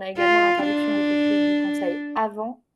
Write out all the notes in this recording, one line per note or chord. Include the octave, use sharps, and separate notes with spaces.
F4
D4